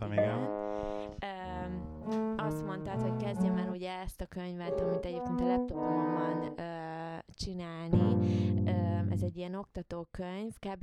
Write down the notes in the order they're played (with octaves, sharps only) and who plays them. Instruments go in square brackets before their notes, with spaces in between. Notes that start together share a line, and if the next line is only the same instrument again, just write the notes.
[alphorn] G#2 [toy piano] D#5
[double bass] D#2
A3
D#3
B2 A3
F#3 A3
[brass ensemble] C#2 G3 A3 G4 G#4 C#5
B3
D3 D#3 B3 D#4
[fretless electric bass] G2 A#2 F3